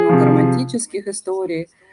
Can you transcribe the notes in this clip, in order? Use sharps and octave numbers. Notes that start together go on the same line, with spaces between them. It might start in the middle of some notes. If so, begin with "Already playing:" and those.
Already playing: G#4
C3 F3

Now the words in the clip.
много романтических историй.